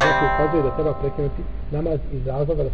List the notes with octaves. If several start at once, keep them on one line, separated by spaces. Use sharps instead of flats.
C3 G3 C4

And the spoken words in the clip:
znači ukazuje da treba prekinuti namaz iz razloga da